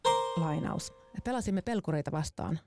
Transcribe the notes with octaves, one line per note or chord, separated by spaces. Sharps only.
A#4 C5 A#5 C6 D6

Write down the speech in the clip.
lainaus. Pelasimme pelkureita vastaan.